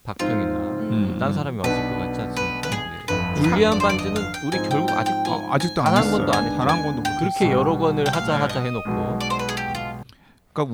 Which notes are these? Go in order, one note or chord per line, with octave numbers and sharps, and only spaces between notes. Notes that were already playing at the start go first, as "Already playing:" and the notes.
G#2 F3 C4 D#4 F4
B1 B2 B3 D4 B4
B4
B4
G#4
G1 F2 D3 B4
B4
D5
C5
D5
D#5
F5
G5
G#2 F3 C4 D#4 G#5
G5
G5
G5
G#5
G#5
G5
D#2 D3 G#3 B3 D4 F5
G#5
G#5
G5
B1 B2 G3
G5
F5
D#5
B1 B2 G#3
D5
C5
B4
G#4
G4
F4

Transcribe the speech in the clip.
박평이나 음. 딴 사람이 왔을 것 같지 않습니까? 음. 네. 그 줄리안 반즈는 우리 결국 아직도 어, 아직도 안 단한 했어요. 권도 안 했죠. 단한 권도 못 그렇게 했어요. 여러 권을 하자 네. 하자 해놓고 그러니까